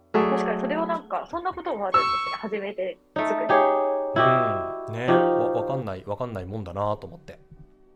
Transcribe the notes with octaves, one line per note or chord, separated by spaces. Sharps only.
F#3 A3 G#4 D5
C#6 E6
A3 D#4
D#4 G4 G#4 C#5
E4 F#4 G4 D#5
F3 D#4 F#4 G4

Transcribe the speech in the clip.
確かにそれはなんかそんなこともあるんですね。初めてすぐで。うん。ね。わ分かんない分かんないもんだなと思って。